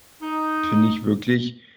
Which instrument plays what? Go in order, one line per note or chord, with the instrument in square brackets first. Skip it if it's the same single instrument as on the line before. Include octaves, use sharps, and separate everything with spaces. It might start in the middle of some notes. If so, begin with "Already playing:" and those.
[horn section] D#4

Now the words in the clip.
finde ich wirklich